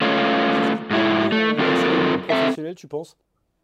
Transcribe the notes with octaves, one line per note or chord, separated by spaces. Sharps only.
A3 C#4 F4
G#2 E4
A3
F#2 C4 F4 A4 A#4
C4 A4 E5